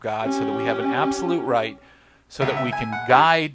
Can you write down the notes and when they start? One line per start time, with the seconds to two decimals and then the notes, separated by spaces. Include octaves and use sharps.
0.24 C#4 G4
2.42 C#2
2.57 E5
2.73 G#5
2.93 F#5
3.09 G2